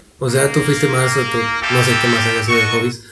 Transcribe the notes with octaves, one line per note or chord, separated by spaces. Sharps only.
A#3
A#3 C4 E4 G4 A4
F#4 A4 D#5 C#6